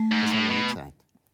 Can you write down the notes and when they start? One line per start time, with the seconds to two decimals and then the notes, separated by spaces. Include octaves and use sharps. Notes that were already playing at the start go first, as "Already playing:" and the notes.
Already playing: A3
0.11 G#2
0.31 A2
0.50 B2